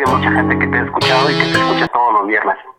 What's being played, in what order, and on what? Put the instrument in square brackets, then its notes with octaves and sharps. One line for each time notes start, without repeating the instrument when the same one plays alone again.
[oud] F#2 C#3 D#4
[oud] C#3 [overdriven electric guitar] E3
[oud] C4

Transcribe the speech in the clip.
de mucha gente que te ha escuchado y que te escucha todos los viernes.